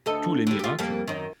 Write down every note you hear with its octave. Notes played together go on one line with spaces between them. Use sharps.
D2 A4 D#5
D3 G3
F4 G4
F2 G3 A#3
F#2 D#3